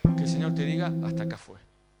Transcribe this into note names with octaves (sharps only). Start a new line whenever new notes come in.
E3 F3 C4